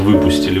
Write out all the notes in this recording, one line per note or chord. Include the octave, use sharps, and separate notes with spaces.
D3 F#3 A3 D4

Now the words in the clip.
выпустили